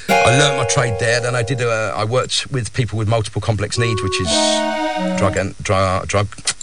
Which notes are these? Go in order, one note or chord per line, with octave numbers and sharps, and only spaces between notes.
A#4 B4 C#5 F5 G5 G#5
F#4
A3 D#4 F#5
F#3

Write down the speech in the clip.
I learnt my trade there. Then I did. A, I worked with people with multiple complex needs, which is drug and drug, drug